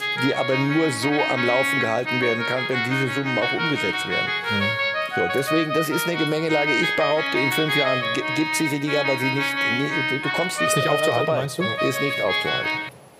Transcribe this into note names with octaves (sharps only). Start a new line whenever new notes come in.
G#4
A#4
C#5
D#4
C#4
D#4
C#4
D#4
C#4
D#4
C#5
A#4
G#4
F#4
D#4
C#4
D#4
F#4
A#4
D#4
F#4
F#4
G#4
A#4
C#5
C#5
D#5
F#5
C#5
D#5
D#5
A#4
F#4
D#4
D#4
G#4
D#5
C#4
D#4
F#4
G#4
D#5
C#5
D#4
C#4
D#4
D#4
C#4
C#4
D#4
F#4
D#5
C#5
D#5
C#5
C#5
G#4
F#4
D#4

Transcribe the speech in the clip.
die aber nur so am Laufen gehalten werden kann, wenn diese Summen auch umgesetzt werden? Mhm. So, deswegen, das ist eine Gemengelage. Ich behaupte, in fünf Jahren gibt es diese Liga, aber sie nicht, nie, du kommst nicht. Ist nicht aufzuhalten, vorbei. meinst du? Ist nicht aufzuhalten.